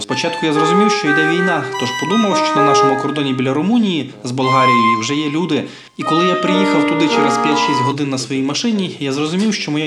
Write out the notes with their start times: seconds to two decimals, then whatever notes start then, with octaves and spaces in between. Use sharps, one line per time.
0.10 A5
0.55 G#4
1.06 G4
1.38 G4
1.74 B5
2.11 D#6
2.31 D#4
2.57 G#4
4.44 C6
6.03 D#5
6.47 D4 A#4
7.09 A#3 G#4
7.53 B5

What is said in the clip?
Спочатку я зрозумів, що йде війна, тож подумав, що на нашому кордоні біля Румунії з Болгарією вже є люди. І коли я приїхав туди через 5-6 годин на своїй машині, я зрозумів, що моя